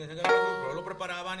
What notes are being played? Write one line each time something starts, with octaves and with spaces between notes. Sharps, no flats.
F#3 A#4